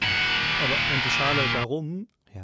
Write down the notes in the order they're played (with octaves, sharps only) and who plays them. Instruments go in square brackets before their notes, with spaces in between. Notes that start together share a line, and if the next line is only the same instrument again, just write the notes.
[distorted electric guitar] A#2 F#5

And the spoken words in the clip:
Ja. Aber, und die Schale darum ja.